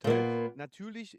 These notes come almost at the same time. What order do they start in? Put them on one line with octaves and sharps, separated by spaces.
A#2 A#3 B3